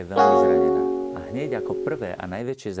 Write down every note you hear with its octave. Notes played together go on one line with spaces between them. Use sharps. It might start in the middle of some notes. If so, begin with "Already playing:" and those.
A#3 C#4 F#4 G#4